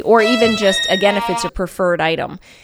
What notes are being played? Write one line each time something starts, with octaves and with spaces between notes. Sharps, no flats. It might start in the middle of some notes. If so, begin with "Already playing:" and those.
E5
A#6
A#3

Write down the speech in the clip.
Or even just, again, if it's a preferred item.